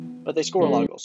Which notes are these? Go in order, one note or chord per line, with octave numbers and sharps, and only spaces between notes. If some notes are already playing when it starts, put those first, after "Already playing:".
Already playing: E3 B3
C#3 F#3 A3 C#4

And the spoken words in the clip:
but they score a lot of goals.